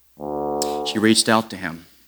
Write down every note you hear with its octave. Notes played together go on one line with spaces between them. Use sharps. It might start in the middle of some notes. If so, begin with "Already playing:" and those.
D2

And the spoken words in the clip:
She reached out to him.